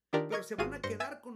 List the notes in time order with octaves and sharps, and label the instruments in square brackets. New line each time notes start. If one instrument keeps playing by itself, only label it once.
[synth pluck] D#3 D4 F4 G4 A#4 D5
A#4 D#5 C#6 G#6
G#1 F4 F#4 G#4 F5 D#7
G2 C5 C6 A#6 C#7
E5 G#5 E6 G#6 A6 E7